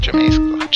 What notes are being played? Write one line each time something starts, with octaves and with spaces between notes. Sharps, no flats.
D#4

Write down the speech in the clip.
Jameis gesagt.